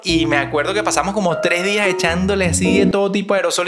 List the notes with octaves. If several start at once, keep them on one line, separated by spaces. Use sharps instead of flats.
B1 E4
D#5 E5 F6
F#4 A#5 D#6
E2
F#2
F#3 A#3 B3 D4 A#4 E5